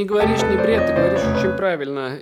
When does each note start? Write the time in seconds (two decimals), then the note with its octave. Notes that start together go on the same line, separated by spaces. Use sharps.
0.12 G#4
0.20 F1 G4 A4
0.39 A4 B4
0.46 F1
0.58 C5 D5
0.71 F2
0.77 C#5 D#5
0.96 C#3 C5 D5
1.16 B4 C#5
1.22 F1
1.34 B4 C#5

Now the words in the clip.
не говоришь не бред, ты говоришь очень правильно.